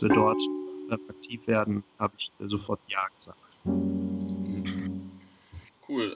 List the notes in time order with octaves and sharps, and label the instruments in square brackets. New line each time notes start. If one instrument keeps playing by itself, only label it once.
[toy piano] D4 F#4 G5
[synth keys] F#2 F#3 G3 A#3 C#4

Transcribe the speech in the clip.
wir dort äh, aktiv werden, habe ich äh, sofort Ja gesagt. Mhm. Cool.